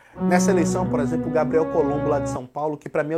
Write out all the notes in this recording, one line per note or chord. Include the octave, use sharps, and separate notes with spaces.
C#2 B2 F#3
B3
C#2 B2 C#4